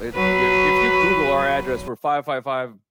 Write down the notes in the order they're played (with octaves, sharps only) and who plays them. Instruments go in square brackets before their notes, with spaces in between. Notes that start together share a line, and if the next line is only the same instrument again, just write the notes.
[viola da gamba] F#3 B4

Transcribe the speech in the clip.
It, if you Google our address, we're five five five